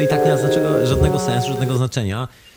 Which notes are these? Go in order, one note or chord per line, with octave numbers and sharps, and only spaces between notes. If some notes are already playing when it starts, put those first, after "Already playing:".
Already playing: G#4 C5
D3 G4
F#4
D#3 G#4
F#3
G4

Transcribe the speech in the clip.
i tak nie ma żadnego sensu, żadnego znaczenia,